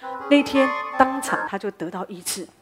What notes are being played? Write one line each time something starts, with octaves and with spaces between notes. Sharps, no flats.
C4 B4
C#4 G#4
A4
D5 C6 C#6 D#6
C4 A5
D#4 A#4 C5 C#5